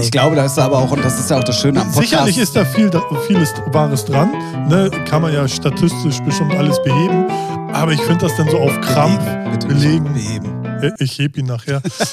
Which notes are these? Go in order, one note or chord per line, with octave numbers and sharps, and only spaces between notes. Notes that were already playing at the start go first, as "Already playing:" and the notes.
C#3 E5
C#3
C#3 D#5
E2
A3 D5
F#2
A3 D#5
F#2
A3
A3
E3
C#3
C3 D5
C#2 C#5
G#3 B4
C#2 A#4
G#2 A4
G#2
A3
G#2
A3 G#4
E3
C3
D2
E2 D5
C#3
E2
E2
G3
B2
B2
G3
F#3 C#5
F2 C5
F#3 B4
A3 F#4
E3 G4
E3
A3
A3
A#4
A2 A4
A2 A4
F3 A#4
A3 D5
C2 E5
G3
G3
A#2
E2
E2
E2
E2
B1
A3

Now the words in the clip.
ich glaube, da ist aber auch, und das ist ja auch das Schöne am Podcast. Sicherlich ist da viel, vieles Wahres dran. Ne? Kann man ja statistisch bestimmt alles beheben. Aber ich finde das dann so auf Krampf belegen, bitte belegen. beheben. Äh, Ich heb ihn nachher.